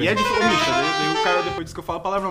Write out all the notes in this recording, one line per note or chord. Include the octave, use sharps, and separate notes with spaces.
C5
B4
A#4
F4
D#4
E4
F4
G4
A4
G#4
G4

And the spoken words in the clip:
E é difícil. Ô, Misha, daí, daí o cara depois disse que eu falo palavrão.